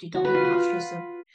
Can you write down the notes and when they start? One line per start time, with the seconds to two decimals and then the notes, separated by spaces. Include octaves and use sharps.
0.15 F#4
0.25 B4
0.35 F4
0.45 B4